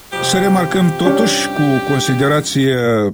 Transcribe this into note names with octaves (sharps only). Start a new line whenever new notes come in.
F2 C3 G4
G3 C#4 D4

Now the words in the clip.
Să remarcăm totuși cu considerație,